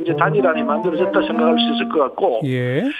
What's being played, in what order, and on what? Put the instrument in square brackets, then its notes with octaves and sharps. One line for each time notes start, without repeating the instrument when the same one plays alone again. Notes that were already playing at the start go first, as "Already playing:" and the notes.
[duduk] D3 [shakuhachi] A4
[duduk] D#3
[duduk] C4 [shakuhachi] D#5
[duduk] A#3
[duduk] A3 [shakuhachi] A#5
[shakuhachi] A5
[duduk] F3
[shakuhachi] C5
[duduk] G3
[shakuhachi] D#4
[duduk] G3
[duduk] A3 [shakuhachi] A#3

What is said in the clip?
이제 단일안이 만들어졌다 생각할 수 있을 것 같고, 예.